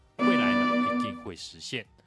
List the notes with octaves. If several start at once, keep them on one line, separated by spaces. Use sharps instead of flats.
B3 D5